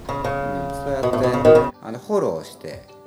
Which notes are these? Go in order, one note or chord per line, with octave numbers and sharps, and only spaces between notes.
C#3
C#3
B2
A2
B2
C#3
B2 D#3
C#3